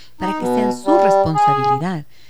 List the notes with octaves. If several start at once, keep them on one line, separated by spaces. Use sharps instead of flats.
D#4
B2
G3
G#4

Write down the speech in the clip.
para que sean su responsabilidad,